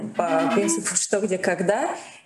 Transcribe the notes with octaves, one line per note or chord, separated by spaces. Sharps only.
A3
C#4
C#4
A#3
E4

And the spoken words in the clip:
по принципу «что, где, когда»,